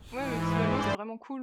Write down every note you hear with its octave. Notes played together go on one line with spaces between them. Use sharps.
G#2 E3
G2 C5 D5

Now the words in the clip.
Ouais, mais visuellement, c'est vraiment cool.